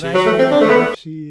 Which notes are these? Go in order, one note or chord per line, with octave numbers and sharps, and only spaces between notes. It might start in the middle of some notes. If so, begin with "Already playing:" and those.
F#3
A3
C4
D4
A3
B3